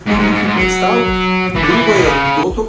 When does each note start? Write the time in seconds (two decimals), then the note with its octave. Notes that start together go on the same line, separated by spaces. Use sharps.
0.06 G#2
0.19 G#2
0.31 G#2
0.44 G#2
0.56 F#3
1.55 E3
1.62 D3
1.70 E3
1.96 B2
2.05 C#3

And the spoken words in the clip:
publiki predstav, drugo je, kdo to